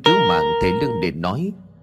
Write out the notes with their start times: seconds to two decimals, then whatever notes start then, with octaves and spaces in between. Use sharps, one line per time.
0.06 A#4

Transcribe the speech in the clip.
cứu mạng Thầy Lương để nói